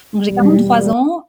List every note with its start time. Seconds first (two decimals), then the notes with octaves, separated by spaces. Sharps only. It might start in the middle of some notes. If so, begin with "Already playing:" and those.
0.24 E2 B2 G3